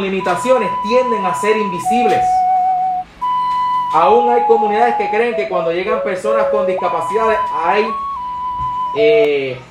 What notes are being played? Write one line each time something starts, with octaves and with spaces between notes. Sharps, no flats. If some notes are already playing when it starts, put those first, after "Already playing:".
B5
F#5
B5
G#5
E5
E5
B4
C#5
C#5
B5
C#6
B5
E5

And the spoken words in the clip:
limitaciones tienden a ser invisibles. Aún hay comunidades que creen que cuando llegan personas con discapacidades hay eh,